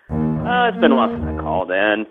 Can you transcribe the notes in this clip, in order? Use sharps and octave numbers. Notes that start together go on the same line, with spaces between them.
D#2
F#3
A#3
D#2